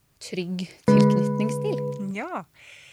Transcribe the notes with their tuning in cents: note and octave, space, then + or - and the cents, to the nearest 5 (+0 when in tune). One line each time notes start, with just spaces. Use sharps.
D3 -35 G#3 +0 B4 +0